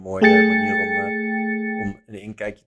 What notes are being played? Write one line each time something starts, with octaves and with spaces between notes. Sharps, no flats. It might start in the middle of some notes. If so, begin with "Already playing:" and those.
A3 G#4 G5 A6 C#7